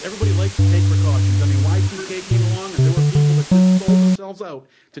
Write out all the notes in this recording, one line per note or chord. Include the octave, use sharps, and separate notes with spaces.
G2
G2
A#2
A2
C3
D3
D3
F#3
F#3